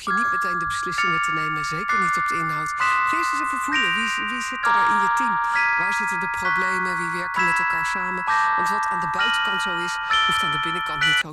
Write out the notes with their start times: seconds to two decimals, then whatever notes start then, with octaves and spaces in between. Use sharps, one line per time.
0.07 D6 F6 G#6
0.98 D6 F6 A6 C#7 F7
1.89 D6 F#6 A6 C7
2.80 C6 D#6 F#6 B6 E7
3.72 G6 A#6 D7 F7
4.63 A#5 D6 F6 G#6
5.54 F6 G#6 B6 D#7
6.45 C#6 F#6 B6
7.36 B5 E6 G#6 B6 E7
8.27 A5 D6 G6 A#6
9.19 F6 A#6 D#7 F#7
10.10 E6 A6 D7 G7
11.01 F#6 B6 D7 F#7